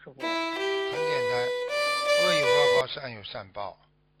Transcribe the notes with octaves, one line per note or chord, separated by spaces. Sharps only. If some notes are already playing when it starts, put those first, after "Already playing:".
E4
G4
B4
D5
D5
B4